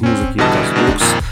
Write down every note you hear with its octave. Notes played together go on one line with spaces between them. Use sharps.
C4 C#4
B2 D3 E3 G3 D#5 A5
B2 G#3 D4 D#4
F2 A#2 D#3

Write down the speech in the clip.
Музыки, Castbox.